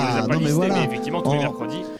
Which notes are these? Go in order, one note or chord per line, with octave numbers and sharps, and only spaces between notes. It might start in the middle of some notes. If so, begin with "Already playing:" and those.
Already playing: B3 F#4
C#4
B3
A3 G4
C5
D#4